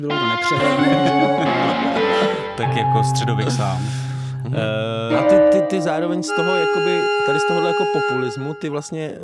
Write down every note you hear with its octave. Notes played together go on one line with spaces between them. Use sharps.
F4
C4 C#5
C#4 F#5
A#2 F3
G3 A4 B4
C3 G#5
D#4 C5 D5 F5 G5 B5
G#4 F6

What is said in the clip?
bylo by to nepřehledné, že jo. A... tak jako středověk sám. Uh, a ty, ty, ty zároveň z toho, jakoby, tady z tohohle jako populismu, ty vlastně